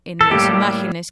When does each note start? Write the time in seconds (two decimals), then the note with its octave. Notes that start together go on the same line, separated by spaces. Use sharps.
0.21 A4
0.31 A2 G3 A#3 G4